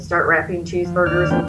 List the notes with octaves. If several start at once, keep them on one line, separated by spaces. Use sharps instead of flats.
F3
D#2 D5 F6
E3 A3 B3 C#4 D4 G5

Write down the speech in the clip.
start wrapping cheeseburgers and